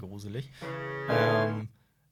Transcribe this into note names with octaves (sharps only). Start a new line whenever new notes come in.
C#3 E3
D3 A3 B3 D#4 G#5 C6 F6